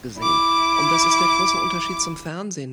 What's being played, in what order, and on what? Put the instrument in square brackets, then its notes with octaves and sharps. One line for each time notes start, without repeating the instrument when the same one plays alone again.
[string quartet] E4 D6